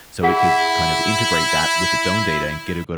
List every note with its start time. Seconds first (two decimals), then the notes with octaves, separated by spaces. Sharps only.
0.23 E4 G#4 F#5 B6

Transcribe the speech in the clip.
so it could kind of integrate that with its own data and get a good